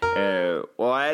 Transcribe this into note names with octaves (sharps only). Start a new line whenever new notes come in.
A#4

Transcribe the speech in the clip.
eh, och